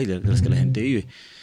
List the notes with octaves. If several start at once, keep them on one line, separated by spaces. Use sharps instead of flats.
G#2
B2
F#2
B2
C3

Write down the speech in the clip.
y de, las que la gente vive.